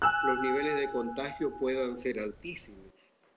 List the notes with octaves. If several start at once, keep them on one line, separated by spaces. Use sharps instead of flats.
G#5 E6 F#6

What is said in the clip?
los niveles de contagio puedan ser altísimos.